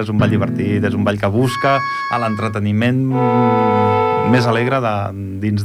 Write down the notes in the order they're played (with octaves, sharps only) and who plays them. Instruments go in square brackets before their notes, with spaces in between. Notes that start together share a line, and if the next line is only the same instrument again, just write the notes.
[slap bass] B2 E3 A3
[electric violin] C#6 G#6
[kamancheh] B3 A4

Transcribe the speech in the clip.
és un ball divertit, és un ball que busca l'entreteniment més alegre de, dins